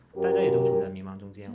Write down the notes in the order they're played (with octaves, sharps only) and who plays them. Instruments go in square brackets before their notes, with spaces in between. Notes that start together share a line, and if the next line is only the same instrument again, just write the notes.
[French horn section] F#2 G4 A#4